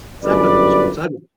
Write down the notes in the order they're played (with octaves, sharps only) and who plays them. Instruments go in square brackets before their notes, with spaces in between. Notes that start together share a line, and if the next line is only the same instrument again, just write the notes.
[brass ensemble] G1 F#2 G4 B4 D5